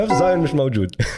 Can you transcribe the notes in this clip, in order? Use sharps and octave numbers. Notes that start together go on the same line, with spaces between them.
C#4 F#4 B4 F#5 B5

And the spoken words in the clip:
playoffs زايون مش موجود.